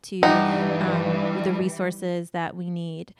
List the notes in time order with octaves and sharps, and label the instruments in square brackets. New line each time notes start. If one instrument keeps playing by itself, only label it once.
[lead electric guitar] E2 G2 [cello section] E3 G3 [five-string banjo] D#4 [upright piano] F#5 G5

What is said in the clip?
to um, the resources that we need.